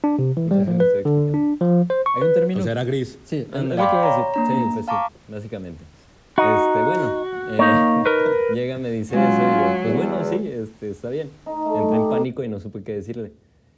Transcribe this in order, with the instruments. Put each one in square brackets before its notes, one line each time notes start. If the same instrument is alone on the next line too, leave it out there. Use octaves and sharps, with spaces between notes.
[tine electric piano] D4
C3
E3
G3
F3
B4
D3
D4
F3
C5
C#6
B4
[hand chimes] D5 F5 G5 B5 C6 D6
C#5 A#5
A#3 D4 A#5
F5 A5 A#5 C#6 D6
[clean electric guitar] D#4 [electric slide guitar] F#4
[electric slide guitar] A#3 [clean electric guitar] D#4 C#5
[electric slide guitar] A#4 B4
[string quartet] F#3 [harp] G#3 [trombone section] C#4 F4
[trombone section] E2
[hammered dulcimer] D#4
A3
G4
A2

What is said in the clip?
O No sé sea, si me estoy explicando. Hay un término... O sea, era gris. Sí, es Ándale. lo que iba a decir. Sí, Gris. pues sí, básicamente. Este, bueno, eh, llega, me dice eso y yo, pues bueno, sí, este, está bien. Entré en pánico y no supe qué decirle.